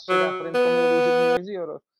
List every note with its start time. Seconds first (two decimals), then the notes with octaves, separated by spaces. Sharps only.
0.09 F#3
0.55 B3